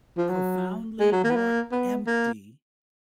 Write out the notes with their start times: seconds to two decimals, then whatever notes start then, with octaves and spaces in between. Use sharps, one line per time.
0.17 F3
0.29 F#3
1.00 G#3
1.12 F#3
1.24 A#3
1.30 B3
1.36 A#3
1.72 B3
2.07 A#3